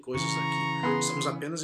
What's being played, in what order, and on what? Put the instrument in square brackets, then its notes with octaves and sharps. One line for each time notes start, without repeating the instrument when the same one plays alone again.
[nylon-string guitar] C#3 E3 [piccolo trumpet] A#5 [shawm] C#6
[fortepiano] B3 G#4 [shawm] C6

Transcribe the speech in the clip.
coisas aqui, estamos apenas